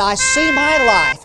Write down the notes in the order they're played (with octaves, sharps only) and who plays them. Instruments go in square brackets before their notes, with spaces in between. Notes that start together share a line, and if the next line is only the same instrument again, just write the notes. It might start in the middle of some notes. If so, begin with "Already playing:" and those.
[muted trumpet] C5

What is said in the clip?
I see my life